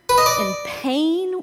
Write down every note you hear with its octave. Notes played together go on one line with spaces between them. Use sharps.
B4
D#5
D5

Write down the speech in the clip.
and pain